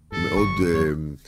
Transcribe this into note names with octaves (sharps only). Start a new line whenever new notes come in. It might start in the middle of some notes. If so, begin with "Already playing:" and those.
G2 A4
G1 G2 C3 C#6
F#2 B2 F3 C#5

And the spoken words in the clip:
מאוד אה,